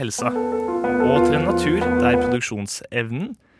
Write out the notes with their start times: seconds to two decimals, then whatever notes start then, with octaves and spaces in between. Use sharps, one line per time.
0.18 B3
0.35 A4
0.52 A4
0.68 F4
0.84 B3
1.00 A4
1.16 F4
1.32 F3
1.49 F4
1.65 F4
1.81 B3
1.98 F4
2.14 B3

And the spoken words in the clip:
helsa, og til en natur der produksjonsevnen